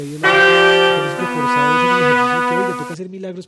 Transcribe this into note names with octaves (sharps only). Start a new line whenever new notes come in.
F3 G4 D5
B3